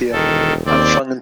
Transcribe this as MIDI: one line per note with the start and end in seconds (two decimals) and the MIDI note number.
0.12 0.61 28
0.12 0.53 51
0.12 0.53 69
0.66 0.95 39
0.66 0.97 60
0.66 0.97 74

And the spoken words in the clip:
ihr anfangen